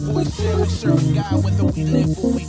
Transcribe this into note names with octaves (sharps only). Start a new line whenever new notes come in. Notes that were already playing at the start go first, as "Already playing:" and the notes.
Already playing: D3
E4 F#4
F2 G#4
A4
F#4 G#4
C3 D#3 D4 E4
G2 C#4 D#4
C4 D4
D#3
B3 C#4
A#3 C4